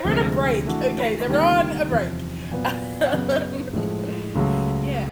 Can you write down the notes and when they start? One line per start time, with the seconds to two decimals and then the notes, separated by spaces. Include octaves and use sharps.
0.04 D2 C3 F3 G#3
0.66 E3 A3 D4 F#4
1.27 D2 C3 D#3 G3 A#3
1.89 E2 C3 F3
2.51 A#2 F#3 B3
3.12 F#2 C#3 F#3 B3
3.73 A2 F3 G#3
4.35 C#2 C#3 F#3 A3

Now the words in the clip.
were on a break. Okay, they were on a break. yeah,